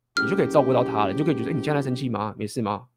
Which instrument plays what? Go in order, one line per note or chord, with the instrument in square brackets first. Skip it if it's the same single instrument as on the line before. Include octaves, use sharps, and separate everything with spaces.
[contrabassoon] F#1 [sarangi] G4 [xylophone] F6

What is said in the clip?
你就可以照顾到他了，就可以觉得，哎，你现在生气吗？没事吗？